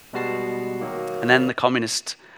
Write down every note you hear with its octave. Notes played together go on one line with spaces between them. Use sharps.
B2 G3 G#3 F#4 A5 C7
D#3 F#3 A#3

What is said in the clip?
And then the communist